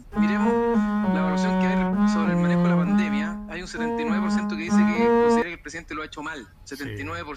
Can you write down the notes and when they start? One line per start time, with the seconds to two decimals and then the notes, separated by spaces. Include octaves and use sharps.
0.14 G#3
0.44 A#3
0.74 G#3
1.04 F#3
1.96 G#3
2.26 F3
2.87 G#3
3.77 A#3
4.08 G#3
4.69 G#3
4.98 A#3